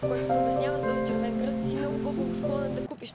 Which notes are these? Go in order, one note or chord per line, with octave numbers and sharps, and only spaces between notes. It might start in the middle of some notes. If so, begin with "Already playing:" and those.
C3 D5
C4 F5
C3 D5
A3 C5
A3
C4
C3
A3
F3
C3 D5
C3